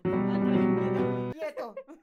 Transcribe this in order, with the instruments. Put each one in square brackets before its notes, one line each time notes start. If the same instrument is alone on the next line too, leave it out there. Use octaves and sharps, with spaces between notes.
[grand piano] F#3
B2 G3
G3
B2
F#3
B2
G3
B2 B3